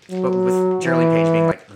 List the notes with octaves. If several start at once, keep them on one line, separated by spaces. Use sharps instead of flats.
F#3
E3